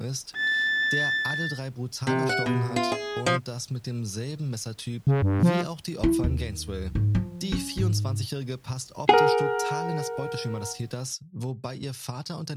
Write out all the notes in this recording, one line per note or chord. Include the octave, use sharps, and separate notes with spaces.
A6
C3
F#5
B2
F4
G#4
F3
C#3
G2
F3
E4
D#2
G#2
F3
C#4
G#2
G#4 A#4 F#5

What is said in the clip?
ist, der alle drei brutal erstochen hat und das mit demselben Messertyp wie auch die Opfer in Gainesville. Die 24-Jährige passt optisch total in das Beuteschema des Täters, wobei ihr Vater und der